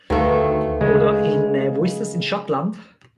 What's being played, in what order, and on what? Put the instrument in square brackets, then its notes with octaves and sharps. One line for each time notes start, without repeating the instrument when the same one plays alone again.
[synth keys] D2 [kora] D#3 A3 [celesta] B4 F5
[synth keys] C#3 [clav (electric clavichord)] G#3